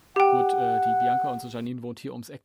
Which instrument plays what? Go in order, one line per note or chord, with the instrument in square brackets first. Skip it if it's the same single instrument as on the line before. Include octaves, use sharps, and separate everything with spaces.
[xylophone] G4 G5 [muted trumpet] F#5